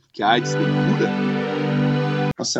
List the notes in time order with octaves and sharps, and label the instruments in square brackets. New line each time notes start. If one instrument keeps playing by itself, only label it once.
[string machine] D3 G3 B3 B4
A4
A#4
B4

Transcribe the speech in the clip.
que a AIDS tem cura? Nossa,